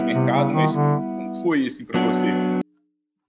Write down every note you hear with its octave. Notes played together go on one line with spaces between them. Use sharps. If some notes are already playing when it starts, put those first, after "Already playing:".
Already playing: G3 B3 E4
C3
C#3
D#3
D3
F#3 B3 D4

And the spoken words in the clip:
o mercado, mas como que foi, assim, para você?